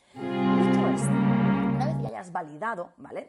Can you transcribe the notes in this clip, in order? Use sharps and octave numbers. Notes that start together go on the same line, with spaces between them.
C3 G3 C4 F4 G#4
C#2 C#3 G3 A#3